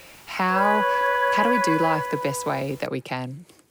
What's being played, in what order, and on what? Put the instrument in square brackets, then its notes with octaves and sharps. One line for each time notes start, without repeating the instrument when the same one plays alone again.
[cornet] B4 [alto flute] C#5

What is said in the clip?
How how do we do life the best way that we can?